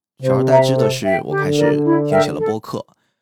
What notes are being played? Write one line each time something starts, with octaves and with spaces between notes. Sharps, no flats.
C3 C5
E5 A#5
A4
E5 G5
D3 G4
A#4 D5
E4
A#4 E5 G5
A4